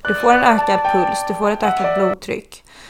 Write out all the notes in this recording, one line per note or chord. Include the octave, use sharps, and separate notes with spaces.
D5 F#6
F#6
A5
G5
E5 F#5
D5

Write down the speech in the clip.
Du får en ökad puls, du får ett ökat blodtryck.